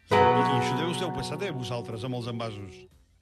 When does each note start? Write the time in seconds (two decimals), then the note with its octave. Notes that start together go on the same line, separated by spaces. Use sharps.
0.11 B2 F#3 G#4 B4